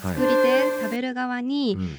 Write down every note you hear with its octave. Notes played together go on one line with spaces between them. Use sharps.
D4 C5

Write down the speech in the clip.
作り手、食べる側に、うん。